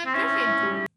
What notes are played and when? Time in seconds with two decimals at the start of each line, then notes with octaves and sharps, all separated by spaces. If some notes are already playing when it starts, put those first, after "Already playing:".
0.06 C4
0.14 C#4 E4
0.31 E4
0.47 E4
0.63 G3